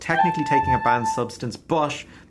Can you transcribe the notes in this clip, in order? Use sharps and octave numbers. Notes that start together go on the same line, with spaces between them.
G5
A5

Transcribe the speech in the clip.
technically taking a banned substance, but